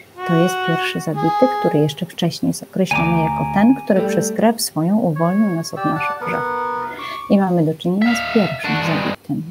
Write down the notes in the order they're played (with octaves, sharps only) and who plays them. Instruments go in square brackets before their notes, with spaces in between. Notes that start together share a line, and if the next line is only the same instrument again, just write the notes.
[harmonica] F#4
G#4
[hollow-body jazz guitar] D2 [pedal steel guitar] G#5 A#5 D6
[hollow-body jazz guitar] G3 A3
[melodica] C#5
G4 D5 E6
D5 F#5 A5
B3 A#4 B4 F#5
C#6 D6
[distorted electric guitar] E5 F5
D4 F#4
G2 G#3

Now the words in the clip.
To jest pierwszy zabity, który jeszcze wcześniej jest określony jako ten, który przez krew swoją uwolnił nas od naszych grzechów. I mamy do czynienia z pierwszym zabitym.